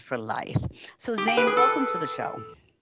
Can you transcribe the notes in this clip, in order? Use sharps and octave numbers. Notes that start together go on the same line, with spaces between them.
G4
G5
B4
G#4
A4